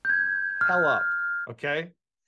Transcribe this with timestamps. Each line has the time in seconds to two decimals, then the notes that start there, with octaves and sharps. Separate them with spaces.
0.05 G6
0.10 G#6
0.61 F6